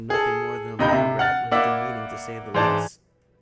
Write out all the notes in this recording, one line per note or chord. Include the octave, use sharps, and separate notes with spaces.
G#4 A4
D#2 C3 D#5 A#5 B5 G6
C3 E5
F#5 F6 A6
A#3 E4 D5 F#5 E6 B6
G#2 E3 C5 D5 A5